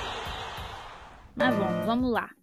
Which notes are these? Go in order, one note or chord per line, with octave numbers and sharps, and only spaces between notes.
A2 E3 F3 D4 D5 D#5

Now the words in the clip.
Mas bom, vamos lá.